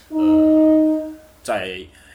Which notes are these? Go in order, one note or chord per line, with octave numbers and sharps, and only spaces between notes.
D#4